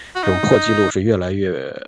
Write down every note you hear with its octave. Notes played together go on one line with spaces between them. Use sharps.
F#4
D#4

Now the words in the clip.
这种破纪录是越来越